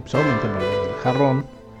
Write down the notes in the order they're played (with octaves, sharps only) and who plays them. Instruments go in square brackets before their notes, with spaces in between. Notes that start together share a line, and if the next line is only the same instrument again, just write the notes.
[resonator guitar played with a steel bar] D3 G3 B3 E4 [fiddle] C5
[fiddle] B4
B4